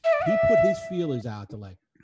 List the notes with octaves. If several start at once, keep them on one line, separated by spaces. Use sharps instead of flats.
E5
D5
F#5
E5